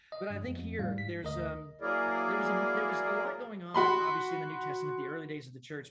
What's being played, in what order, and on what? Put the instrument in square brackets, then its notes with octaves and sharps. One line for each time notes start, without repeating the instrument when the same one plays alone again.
[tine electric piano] D#5
G2
F2
A2 G3 F5
G#2 B6
D2 A#4 D#5
[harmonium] F#3 A#3 E4 G#4 A#4 D5
[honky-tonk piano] F#4 B5 C6